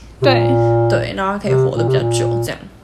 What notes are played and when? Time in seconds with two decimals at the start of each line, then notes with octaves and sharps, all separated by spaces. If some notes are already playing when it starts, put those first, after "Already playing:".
0.22 C3
0.27 A#2
1.46 C3
1.76 A#2
1.88 C3
2.00 A#2